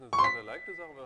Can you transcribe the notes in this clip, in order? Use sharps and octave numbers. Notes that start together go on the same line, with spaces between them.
C#6
C6
B6